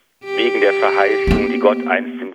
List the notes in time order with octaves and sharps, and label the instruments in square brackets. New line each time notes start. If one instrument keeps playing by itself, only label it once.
[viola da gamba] G4
[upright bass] A#3 B3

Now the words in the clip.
wegen der Verheißung, die Gott einst dem